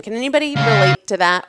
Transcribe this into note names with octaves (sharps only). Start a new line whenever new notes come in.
C#3 C#4 F5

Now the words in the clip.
Can anybody relate to that?